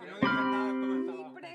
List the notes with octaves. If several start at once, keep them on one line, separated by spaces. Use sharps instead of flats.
C4 G4 B5 F6